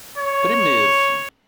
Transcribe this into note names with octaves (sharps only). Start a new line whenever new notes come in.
C#5